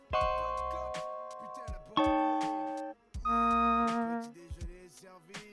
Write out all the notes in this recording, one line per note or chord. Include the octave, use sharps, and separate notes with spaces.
C5 D#5 F#5 C#6
D#4 C#5 G5 A5 C#6
A#3 D#6